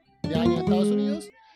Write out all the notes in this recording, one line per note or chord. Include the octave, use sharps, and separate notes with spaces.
D4
A#3
F4
F#4
G#3